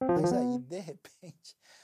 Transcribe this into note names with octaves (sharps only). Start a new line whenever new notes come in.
C4
F3
D#3
F3
B3